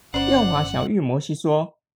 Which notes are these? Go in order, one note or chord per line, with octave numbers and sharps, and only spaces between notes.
G1 C#4 C5 D5 F#5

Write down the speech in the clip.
耶和华晓諭摩西说